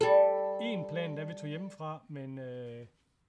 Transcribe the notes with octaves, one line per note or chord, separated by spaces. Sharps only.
G3 A4